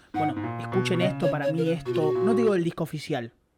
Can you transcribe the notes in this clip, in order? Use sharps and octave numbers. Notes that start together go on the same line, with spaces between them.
G#2 F#5
G#2
A#2
B2
B2
C#3 D#5
C#5
C#5
A#4
B4
B2 F#4
F4
F#4
A#2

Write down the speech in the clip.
bueno, escuchen esto, para mí esto. No digo del disco oficial,